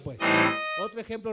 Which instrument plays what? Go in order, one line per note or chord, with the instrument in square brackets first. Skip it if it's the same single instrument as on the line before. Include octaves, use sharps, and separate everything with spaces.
[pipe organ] A2 E3 G3 C4 D#4 D#5